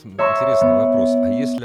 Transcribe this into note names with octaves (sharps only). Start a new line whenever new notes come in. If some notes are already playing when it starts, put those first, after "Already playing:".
C#5 E5 A#5 C6 C#6
B3